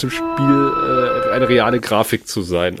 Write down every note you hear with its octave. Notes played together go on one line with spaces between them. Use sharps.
E4 E6
C5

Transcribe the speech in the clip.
dem Spiel äh, eine reale Grafik zu sein.